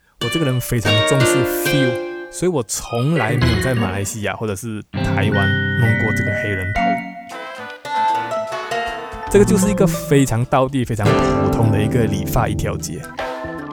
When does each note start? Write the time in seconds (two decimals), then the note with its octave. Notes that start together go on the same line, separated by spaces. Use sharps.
0.21 D5
0.85 D#4 A#4 C#5 A#5
1.20 D4 F4 C5 B5
1.65 C5 G5 G#5
2.83 D#6
3.16 G4 B4 C#5
3.28 D3
3.42 E2 F3 E4 G#5 C6 F#6
3.54 F#4
3.77 G3 A#3 C#5
4.94 G2 C3 D#3 E3 B3 C4
5.32 F#6 A#6 G7
5.85 A#3 D5 B6
6.26 D#5
6.76 F#3 A#3 C#4 F5 C#7
7.85 D4
8.15 A#2
8.31 E5
8.52 F#4
8.71 A#3
9.23 A5
9.35 A#2
9.48 F#3
9.62 C5
9.80 E3
9.94 D5
11.05 E2 D3 G3 A3 C4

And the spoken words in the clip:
我这个人非常重视 feel，所以我从来没有在马来西亚或者是台湾弄过这个黑人头。这个就是一个非常道地、非常普通的一个理发一条街。